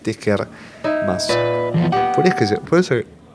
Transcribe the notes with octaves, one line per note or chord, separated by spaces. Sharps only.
D#4 E4
A#2 B4
E3 F3 B3
B3 G4 F#5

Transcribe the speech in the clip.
Tienes que dar más. Por eso es que se, ser,